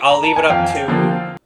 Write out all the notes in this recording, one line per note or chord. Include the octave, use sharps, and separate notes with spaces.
A#5
A5
G#5
F2 F5 G5
D3 F3 A#3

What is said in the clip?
I'll leave it up to